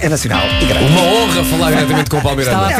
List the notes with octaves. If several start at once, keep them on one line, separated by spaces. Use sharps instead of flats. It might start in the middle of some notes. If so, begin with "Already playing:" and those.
C4 D5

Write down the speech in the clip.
é nacional e grátis. Uma honra falar diretamente com o Paulo A